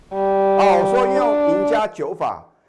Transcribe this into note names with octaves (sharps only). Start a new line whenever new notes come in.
G3
D4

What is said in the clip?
啊，我说运用赢家九法，